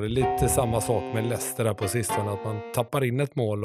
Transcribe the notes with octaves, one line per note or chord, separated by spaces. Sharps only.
C3 C4 G4 A#4 F#5
F4 D5 D#5
A3 A#3 F4 G4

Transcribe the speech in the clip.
Det lite samma sak med Leicester här på sistone, att man tappar in ett mål